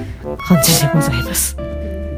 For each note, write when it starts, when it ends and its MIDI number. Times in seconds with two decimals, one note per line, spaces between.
0.22 0.34 38
0.39 0.54 85
0.54 0.62 76
0.67 0.78 52
0.79 0.93 64
0.94 1.08 61
1.12 1.23 89